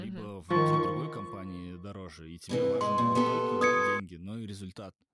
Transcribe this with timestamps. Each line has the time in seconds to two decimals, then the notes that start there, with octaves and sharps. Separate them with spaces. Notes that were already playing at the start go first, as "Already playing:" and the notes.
0.50 D#3 F3 C#6
2.49 E2 C3 E3
2.81 G#3 C6
2.98 A#2
3.15 B3 G4 A4
3.61 F4 A4 B4 D#6 G#6 C#7